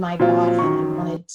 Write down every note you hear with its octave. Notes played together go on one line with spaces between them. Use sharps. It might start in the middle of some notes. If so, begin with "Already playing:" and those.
A#2 F#3 C4 F4
F#2 D#3 F#3 C#6
D#3 F#3